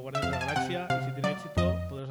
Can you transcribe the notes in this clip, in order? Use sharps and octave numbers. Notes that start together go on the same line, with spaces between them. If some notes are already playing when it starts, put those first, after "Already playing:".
Already playing: C3
E5
F2 F5
A5
G#5
G5
C3 F#5
C3 F5
F#3 D5
F2 D#5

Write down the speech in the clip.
Guardianes de la Galaxia y si tiene éxito podrás